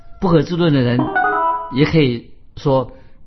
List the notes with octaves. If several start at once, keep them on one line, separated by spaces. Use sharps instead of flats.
D#4
G4
F#5
G#4
E4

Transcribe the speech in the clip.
不可知论的人，也可以说，